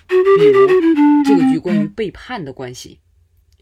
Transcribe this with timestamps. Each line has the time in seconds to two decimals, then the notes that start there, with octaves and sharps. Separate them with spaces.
0.10 F#4
0.24 G4
0.39 G#4
0.53 G4
0.68 F#4
0.81 E4
0.95 D4
1.25 C#4
1.39 C4
1.68 G#3